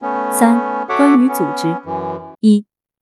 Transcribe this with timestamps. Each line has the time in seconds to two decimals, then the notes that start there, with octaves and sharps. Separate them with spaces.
0.02 A3 B3 C#4
0.89 F#4 A4 C#5 E5 F#5 D6
1.28 B3 C#4
1.86 F#2 E3